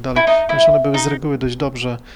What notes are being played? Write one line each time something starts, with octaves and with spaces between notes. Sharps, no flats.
E4
D#4
E4
D#4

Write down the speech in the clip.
dalej, ponieważ one były z reguły dość dobrze